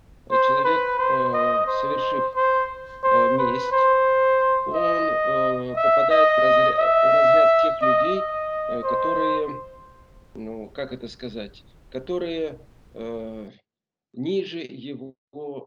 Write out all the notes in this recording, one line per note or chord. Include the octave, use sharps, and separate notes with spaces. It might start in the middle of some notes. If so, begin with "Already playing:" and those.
C5
B4
C5
D#5
C5
C5
C5
B4
C5
D#5
E5
D#5
E5
D#5
D#5
C5